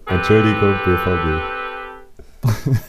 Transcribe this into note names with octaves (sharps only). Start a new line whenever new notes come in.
C4 G4 A4 B4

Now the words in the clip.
Entschuldigung, BVB.